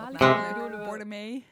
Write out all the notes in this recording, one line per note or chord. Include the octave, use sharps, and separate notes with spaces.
C3 G#3